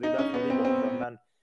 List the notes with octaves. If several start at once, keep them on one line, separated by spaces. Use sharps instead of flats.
D#4
C#4
B3
C4
C4